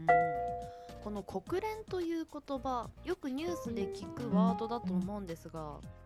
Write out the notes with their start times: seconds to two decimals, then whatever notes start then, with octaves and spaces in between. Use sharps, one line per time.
0.09 B4 F5
3.48 C5
3.65 A#3
3.81 G4
4.02 E4
4.17 C#3
4.31 F#3
4.48 G#4
4.83 F#3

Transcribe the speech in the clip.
この国連という言葉よくニュースで聞くワードだと思うんですが